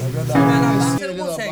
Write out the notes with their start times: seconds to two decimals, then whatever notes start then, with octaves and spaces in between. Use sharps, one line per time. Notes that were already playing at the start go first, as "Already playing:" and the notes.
Already playing: B2 F#3 F#4
0.35 C#3 E3